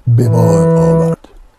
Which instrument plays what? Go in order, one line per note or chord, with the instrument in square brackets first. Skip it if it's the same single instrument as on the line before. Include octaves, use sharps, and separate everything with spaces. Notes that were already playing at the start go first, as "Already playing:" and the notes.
[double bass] E3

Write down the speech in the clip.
به بار آورد.